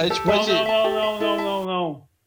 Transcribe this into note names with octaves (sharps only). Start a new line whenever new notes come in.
G4 A4
E5 A5
G4
E5 A5
G4 A4
E5 A5
E4 A4
E5 A5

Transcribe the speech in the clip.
a gente Não, pode. não, não, não, não, não, não.